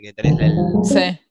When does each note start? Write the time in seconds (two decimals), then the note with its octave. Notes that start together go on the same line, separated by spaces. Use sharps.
0.24 D3 E3
0.41 D#3 F3
0.57 F3 G3
0.74 F#3 G#3
0.90 C#4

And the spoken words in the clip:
Que tenés el, Sí.